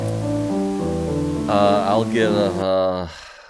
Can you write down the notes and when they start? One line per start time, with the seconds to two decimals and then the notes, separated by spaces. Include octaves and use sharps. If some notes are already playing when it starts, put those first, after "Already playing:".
Already playing: A1
0.21 D4
0.50 G3
0.79 E2
1.07 D3
1.35 A3
1.64 A3
1.91 A2
2.21 F3